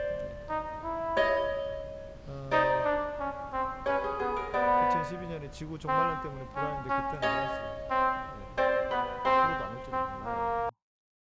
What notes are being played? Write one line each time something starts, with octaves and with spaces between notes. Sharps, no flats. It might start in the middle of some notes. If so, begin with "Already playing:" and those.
Already playing: C5 D5
D#4
E4
C#5 D#5
D#4 C5 D5
D4
C#4
C4
C#4 B4 C#5
G#4
B3 G#4
A#4
B3 C5 D5
C4
C#4
C#4
C#4 C#5 D#5
C4
C4 C5 D5
B3 B4
C4 C5
C4
A#3